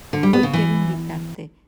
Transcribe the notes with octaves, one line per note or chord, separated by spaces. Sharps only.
D3
G3
B3
C#3
E3